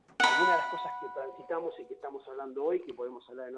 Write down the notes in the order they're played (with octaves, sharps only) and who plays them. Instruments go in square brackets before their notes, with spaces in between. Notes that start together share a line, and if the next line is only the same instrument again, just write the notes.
[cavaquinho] F#5 B5